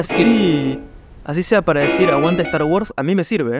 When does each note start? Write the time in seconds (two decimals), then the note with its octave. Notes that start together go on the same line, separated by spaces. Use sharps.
0.09 D2 C#3 E3 F#5
1.80 C#2 C#3 E3 F#5
2.02 D5
2.23 E5
2.45 F#5